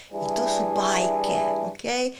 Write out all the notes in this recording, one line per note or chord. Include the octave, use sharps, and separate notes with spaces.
E3 G3 D4 E4 G#4